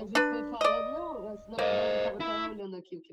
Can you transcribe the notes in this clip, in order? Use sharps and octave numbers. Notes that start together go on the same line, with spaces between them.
D4 B4
D5 D#5
A#3 C5 D#5
E4